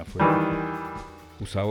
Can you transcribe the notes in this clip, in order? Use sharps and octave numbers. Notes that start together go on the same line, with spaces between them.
D#3 E3 G3